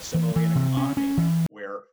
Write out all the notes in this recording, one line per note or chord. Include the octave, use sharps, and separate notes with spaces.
E3
E3
C3
C#4
C#4
E3